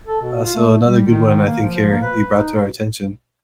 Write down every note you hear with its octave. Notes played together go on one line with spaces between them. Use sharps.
A4
B2
F4
A3
G3
D#3
A#3
F3
F3
A#3
B4
D#4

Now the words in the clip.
Uh, so another good one I think here you brought to our attention.